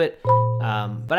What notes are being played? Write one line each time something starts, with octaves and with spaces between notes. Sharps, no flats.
A#2 C5 B5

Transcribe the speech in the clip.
it. Um, but